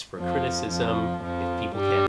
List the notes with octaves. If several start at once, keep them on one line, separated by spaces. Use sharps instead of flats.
F2 F3
F2 F3
F2 F3
G2 G3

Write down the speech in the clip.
for criticism, if people can't